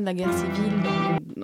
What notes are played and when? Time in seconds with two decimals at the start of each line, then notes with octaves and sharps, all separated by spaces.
0.22 F2 E3 G3 F4
0.84 G4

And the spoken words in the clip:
de la guerre civile, dans, donc